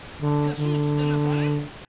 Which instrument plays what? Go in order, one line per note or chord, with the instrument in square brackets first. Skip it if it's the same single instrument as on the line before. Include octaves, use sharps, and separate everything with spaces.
[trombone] D3
D3